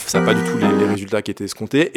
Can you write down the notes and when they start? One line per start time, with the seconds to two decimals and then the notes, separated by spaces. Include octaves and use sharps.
0.14 F3 B3 G4 A#4 F#6 B6
0.62 G3 C4 D#4 F4 G#4